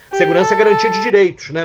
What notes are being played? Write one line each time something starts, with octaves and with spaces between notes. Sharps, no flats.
G4
A4
A4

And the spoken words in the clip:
Segurança é garantia de direitos, né?